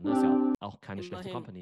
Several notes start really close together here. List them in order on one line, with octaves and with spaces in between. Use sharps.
D4 G4 C4